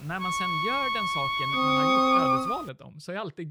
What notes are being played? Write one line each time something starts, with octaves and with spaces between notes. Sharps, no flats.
C#6
C4 D#6